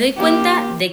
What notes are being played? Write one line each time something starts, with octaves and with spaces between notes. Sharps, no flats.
A#3 G4